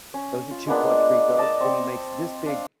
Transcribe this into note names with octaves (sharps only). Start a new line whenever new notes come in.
C#4
F4
G#3 A#3 B3 D4
D5 D#5 A5 E6
C4 C#6
D4 F5